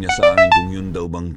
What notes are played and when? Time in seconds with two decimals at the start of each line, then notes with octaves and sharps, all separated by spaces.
0.09 F#5
0.23 D5
0.38 E5
0.52 A5